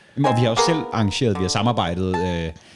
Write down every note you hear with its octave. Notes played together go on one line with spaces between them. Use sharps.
C4 D#4 G#5
A#3 B3 G#4 A#4
D3
A5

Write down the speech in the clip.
Og vi har jo selv arrangeret, vi har samarbejdet øh,